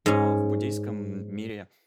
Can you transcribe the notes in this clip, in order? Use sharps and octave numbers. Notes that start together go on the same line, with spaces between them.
G#2 C#4